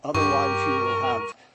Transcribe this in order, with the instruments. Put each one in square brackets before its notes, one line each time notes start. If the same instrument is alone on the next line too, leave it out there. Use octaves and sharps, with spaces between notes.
[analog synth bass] G2 [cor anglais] G4 [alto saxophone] A#4 [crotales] C#6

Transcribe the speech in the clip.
Otherwise, you will have